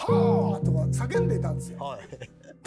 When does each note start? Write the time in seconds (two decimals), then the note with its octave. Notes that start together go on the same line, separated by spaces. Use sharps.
0.08 A2 E3 G3 A#4
0.62 D2 C3 F3
1.14 D2 C3 F3 A#4